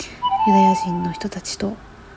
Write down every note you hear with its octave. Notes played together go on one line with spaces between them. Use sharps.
B5
G5
A5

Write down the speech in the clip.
ユダヤ人の人たちと。